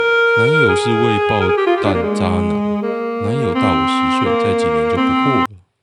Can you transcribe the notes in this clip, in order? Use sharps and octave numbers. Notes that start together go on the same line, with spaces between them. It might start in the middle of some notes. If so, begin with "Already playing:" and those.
Already playing: A#4
G#4
A#4
G#4
G4
F4
G4
D4
A#3
G#3
A#3
C4
A#3
C4